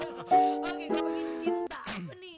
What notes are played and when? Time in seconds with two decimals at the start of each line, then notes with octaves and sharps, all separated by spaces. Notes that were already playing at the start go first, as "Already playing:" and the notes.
Already playing: F4 A#4
0.31 D4 G4 A#4 F#5
0.89 E4 G#4 B4
1.46 F4 A4